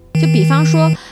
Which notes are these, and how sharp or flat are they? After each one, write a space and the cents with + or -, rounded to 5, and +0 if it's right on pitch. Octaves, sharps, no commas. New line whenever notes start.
D#3 +35